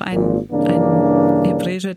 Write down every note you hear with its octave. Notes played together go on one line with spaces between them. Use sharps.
G#1 A#2
G2 C#3 E3 A#3 D4